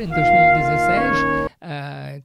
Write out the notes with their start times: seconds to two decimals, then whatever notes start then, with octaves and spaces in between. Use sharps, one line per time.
0.10 D#3 A#3 D#4 F4 F5
0.53 F4 F5
0.96 C#4 C#5